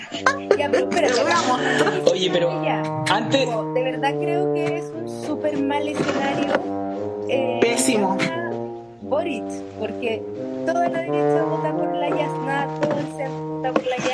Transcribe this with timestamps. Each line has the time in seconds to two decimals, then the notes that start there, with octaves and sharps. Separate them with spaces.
0.18 G2
0.53 G2
1.20 A#2
1.55 D3
2.23 D#3
3.25 D#3
3.93 D3
4.94 A#2
5.29 G#2
5.96 G2
6.64 G2
6.97 G#2
7.32 A#2
7.66 C3
8.34 A#2
9.02 G2
9.70 G2
10.03 G#2
10.38 C3
11.06 D3
11.39 D#3
11.74 F3
12.08 D#3
13.09 D#3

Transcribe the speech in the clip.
Ya, pero espera, Oye, pero antes. de verdad creo que es un súper mal escenario. Eh, Pésimo. Boric, porque toda la derecha vota por la Yasna, todo el centro vota por la Yasna.